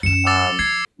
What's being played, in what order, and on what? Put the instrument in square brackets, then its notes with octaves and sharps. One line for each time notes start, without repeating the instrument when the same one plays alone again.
[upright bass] F#2 C#4 [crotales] C#7 E7
[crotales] D6 E6 A6
[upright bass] F3 [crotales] G#6 C7